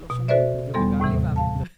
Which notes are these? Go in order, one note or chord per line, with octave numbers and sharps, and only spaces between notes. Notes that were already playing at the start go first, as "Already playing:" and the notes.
B2
F#4 A4 B4 C5 D5 E5
E2 G3 B3 A4 C6
D#2 A2 C3 E3
F5 A5